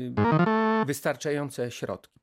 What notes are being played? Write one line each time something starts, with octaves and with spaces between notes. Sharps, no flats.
G#2
A#3
D#3
F3
A3